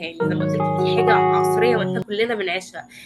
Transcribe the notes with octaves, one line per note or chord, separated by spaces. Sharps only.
G#1 G#2 D#3 F#3 A#4
C#5
G#4
F#4
F#4
G#4
F#4
C#3 F#3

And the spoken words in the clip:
يعني زي ما قلت لك دي حاجة عصرية وإحنا كلنا بنعيشها.